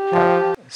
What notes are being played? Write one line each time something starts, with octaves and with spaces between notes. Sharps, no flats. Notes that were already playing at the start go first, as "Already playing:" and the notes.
Already playing: G4
F3